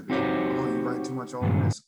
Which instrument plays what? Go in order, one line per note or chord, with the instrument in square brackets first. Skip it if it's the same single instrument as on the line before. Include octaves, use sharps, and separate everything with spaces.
[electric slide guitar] C4 D#4 F#4 G4 C5 C#5
G2 A#2 D3 D#3 F#3 G#3